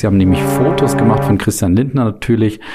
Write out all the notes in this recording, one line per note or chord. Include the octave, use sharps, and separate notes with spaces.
C#3 G3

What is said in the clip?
Sie haben nämlich Fotos gemacht von Christian Lindner natürlich